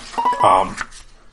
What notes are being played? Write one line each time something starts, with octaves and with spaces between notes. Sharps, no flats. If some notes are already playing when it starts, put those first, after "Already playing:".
A#5
B5
C#5
B5